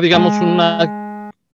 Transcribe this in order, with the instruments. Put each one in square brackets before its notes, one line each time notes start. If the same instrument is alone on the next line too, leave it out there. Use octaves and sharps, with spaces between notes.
[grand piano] G#3